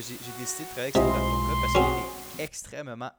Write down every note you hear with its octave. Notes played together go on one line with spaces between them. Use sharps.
F#4
B1 C3 G#3 E4 F4 D#5 C6
C4 C#4 F#4 G#4